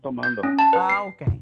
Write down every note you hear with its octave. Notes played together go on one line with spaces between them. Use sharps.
G6
C#4
A5
B4
C7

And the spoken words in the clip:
tomando. Ah, ok.